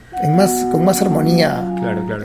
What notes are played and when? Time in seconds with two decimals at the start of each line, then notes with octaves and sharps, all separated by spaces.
0.13 F#5
0.32 B3 F#4
0.91 F#3 A#3 C#4 F#4
1.49 F#3 C#4 F4 F5
1.69 G#5
1.79 A#5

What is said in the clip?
en más, con más armonía Claro, claro.